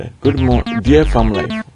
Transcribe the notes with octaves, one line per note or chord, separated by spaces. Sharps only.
G#2
F2
C2
A#3
D2
G1
F#1
F#4
A3